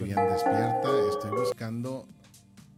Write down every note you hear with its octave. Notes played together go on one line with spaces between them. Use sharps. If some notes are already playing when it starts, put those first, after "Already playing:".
D#4 A#4 F5 G#5
C#4 D#4 C5
G#4 C#5 D6
G4 B4